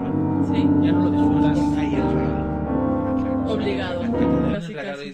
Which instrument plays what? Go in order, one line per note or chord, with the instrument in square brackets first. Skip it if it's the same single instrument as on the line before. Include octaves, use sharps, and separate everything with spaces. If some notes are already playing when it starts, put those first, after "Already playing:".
Already playing: [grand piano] G1 F2 C#3 F#3 A#3
[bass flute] D#4
C#4
[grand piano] G1 F2 C#3 F#3 A#3 [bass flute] D4
[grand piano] D2 C3 D#3 G3 A#3
D2 C3 D#3 G3 A#3
[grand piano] G2 E3 A3 D4 [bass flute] C4
[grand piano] G2 E3 A3 D4
[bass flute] A#3
[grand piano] D2 C#3 F3 A#3 D#4 [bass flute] B3